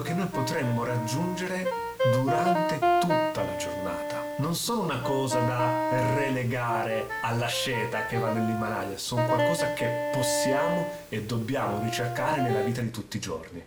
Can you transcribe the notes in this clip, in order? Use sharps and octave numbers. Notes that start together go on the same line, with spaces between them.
F4
D#4
D#4
D4
D#4
C5
A#4
C5
F4
F4
D#4
F4
D#4
D4
D4
D#4
D#4
F4
G4
A4
A#4
C5
A#4
A4
G4
D#4
F4
D#4
D#4
D4
D4
D4
D#4
F4
D4
D#4
F4
G4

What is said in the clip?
che noi potremmo raggiungere durante tutta la giornata. Non sono una cosa da relegare alla sceta che va nell'Himalaya, sono qualcosa che possiamo e dobbiamo ricercare nella vita di tutti i giorni.